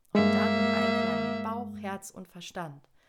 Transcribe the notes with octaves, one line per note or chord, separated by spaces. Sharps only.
G2 G#3 A#3 E5